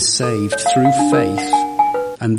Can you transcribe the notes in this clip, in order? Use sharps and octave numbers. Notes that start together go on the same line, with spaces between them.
A4
C#5
F5
F5
D4
A#4
F#5
G#5
G#5
B4